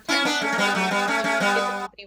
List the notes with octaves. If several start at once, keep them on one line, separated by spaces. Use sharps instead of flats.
C#4 E4
B3 D4
A3 C#4
A3
G3 B3
F#3 A3
G3 B3
A3 C#4
A3 C#4
G3 B3